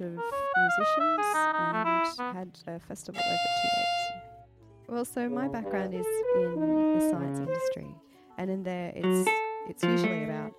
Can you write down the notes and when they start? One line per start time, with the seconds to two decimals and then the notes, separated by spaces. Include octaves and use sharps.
0.17 A#4
0.32 C#5
0.54 F#5
0.68 F5
0.80 D#5
1.00 E5
1.18 G#4
1.34 D#4
1.53 D#4
1.73 A3
1.85 E4
2.19 B3
3.15 F5
5.27 C#3
5.61 G2
5.94 A4
6.23 B4
6.55 D#4
7.15 C#3
7.47 C5
9.04 F#3
9.27 A4
9.83 F3
10.04 A3